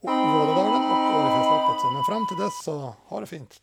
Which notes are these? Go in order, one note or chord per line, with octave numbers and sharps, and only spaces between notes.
C4 D#4 B5